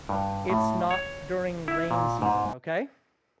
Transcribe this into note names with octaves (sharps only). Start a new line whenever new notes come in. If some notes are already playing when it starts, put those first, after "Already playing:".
G2
A2
C#5
E4
A#2
G#2